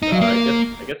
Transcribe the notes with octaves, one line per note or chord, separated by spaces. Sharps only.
D#4
F#3
A#3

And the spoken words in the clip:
Uh, I guess I guess